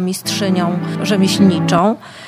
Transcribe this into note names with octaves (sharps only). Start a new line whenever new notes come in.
A2 E3 G3
D4
G2 E3 G3 C#4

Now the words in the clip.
mistrzynią rzemieślniczą.